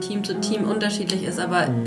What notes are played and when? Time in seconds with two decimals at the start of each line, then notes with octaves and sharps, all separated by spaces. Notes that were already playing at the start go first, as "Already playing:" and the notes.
Already playing: C3 F#3 F#4
0.34 F#2 F3 G#3 G#4
1.28 C3 F3 A#3